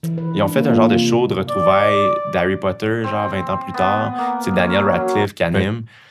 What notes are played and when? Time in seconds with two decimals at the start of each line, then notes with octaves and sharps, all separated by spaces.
0.03 E3
0.18 B4
0.36 D4
0.56 A#3
0.69 F4
0.94 C3
1.49 D5
3.04 C4
3.74 B3
4.18 A#3
4.64 C#4
4.92 F#3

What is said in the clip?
Ils ont fait un genre de show de retrouvailles d'Harry Potter, genre 20 ans plus tard. C'est Daniel Radcliffe qui anime.